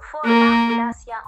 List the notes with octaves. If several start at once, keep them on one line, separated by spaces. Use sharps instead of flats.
A#3 A#4